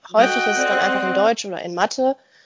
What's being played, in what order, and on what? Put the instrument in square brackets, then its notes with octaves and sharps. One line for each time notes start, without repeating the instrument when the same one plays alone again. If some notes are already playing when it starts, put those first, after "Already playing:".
[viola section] F#4 A4 G5 [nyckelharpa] D#5 F#5
[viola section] C4 [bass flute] D5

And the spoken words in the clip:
häufig ist es dann einfach in Deutsch oder in Mathe,